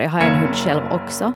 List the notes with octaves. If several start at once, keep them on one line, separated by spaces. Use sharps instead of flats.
F#1 A#3 G#6 C#7 E7